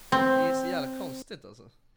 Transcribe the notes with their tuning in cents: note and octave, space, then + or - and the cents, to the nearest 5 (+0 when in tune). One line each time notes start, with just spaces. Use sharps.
C4 +5